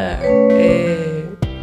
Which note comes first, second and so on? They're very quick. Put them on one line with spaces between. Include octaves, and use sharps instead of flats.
C#5 B4 A3 C#4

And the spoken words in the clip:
é,